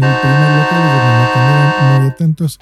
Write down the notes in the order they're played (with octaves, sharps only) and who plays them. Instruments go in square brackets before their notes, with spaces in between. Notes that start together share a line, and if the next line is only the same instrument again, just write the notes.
[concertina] D#4 F#4 C5 A5 A#5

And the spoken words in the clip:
el primer local es donde me atendieron muy atentos